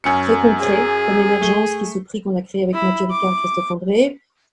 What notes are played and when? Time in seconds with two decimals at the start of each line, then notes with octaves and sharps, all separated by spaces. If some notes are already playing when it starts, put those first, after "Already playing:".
0.04 F#2 C#4 C#7
0.61 G#4
1.41 A3 G7
2.74 E4
3.11 D6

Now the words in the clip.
très concret comme émergence, qui est ce prix qu'on a créé avec Mathieu Ricard et Christophe André.